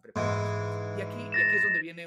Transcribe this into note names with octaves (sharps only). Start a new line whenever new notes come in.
G#2 E3
A6 A#6 E7